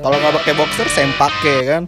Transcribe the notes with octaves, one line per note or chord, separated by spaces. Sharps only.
G3 E4
F#4 D5
D#4 C5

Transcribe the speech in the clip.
Kalau nggak pakai boxer, sempake kan?